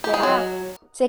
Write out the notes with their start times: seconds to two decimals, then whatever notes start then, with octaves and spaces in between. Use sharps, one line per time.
0.04 G4
0.14 G#3
0.23 F#3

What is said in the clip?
que, ah, sé